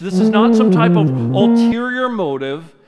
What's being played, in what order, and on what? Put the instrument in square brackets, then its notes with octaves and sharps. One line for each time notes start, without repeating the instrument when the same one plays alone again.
[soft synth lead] F#3
A3
A3
A#3
A3
F#3
D#3
F3
D#3
C3
A#2
C3
A#3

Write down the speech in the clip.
This is not some type of ulterior motive.